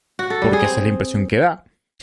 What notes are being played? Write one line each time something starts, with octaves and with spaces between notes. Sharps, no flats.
F#4
A4
G3
G#4
C4